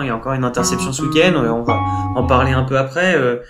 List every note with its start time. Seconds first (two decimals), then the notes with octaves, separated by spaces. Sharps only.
0.58 F2 F#3
0.99 D#3
1.68 G2 C#4 F#5 G#5
2.22 E2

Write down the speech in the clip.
Il y a encore une interception ce week-end, euh, on va en parler un peu après.